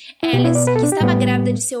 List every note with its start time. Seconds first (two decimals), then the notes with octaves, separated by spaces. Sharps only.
0.23 E4
0.33 B2 G4
0.38 B3
0.45 E4
0.55 D5
0.67 B4
0.76 A4
0.83 D4
0.92 G4
1.00 A2 G3 B3